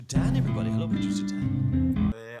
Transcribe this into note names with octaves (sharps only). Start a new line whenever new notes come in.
E1 C3 F3
A2
G3 C4 D4
G#2 C3
E2 C4
A1 G#3